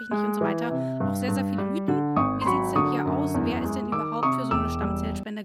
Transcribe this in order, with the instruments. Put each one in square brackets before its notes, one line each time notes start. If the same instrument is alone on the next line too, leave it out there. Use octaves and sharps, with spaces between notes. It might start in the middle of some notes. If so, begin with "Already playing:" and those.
Already playing: [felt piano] F#6
G#3
E3
C3
G2
G2
G3
D3
G#1 C#6 D#6
C6
F#3 B5 C#6
D3 C#6 D#6
F#2
E2
G#3
D#3 D6 E6
C3 C#6 D#6
E1 D6 E6
G3